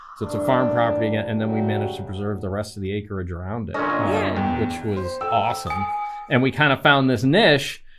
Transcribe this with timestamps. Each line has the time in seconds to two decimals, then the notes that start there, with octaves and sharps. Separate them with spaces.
0.23 E3 G3 A3 A#3 D4
1.37 C#3 F#3 G3 A3 F#4 G4
3.74 A#2 D3 C#4 D#5
4.36 E2 G5
4.97 C5
5.21 A4 G5 E6
5.67 G#5 D#6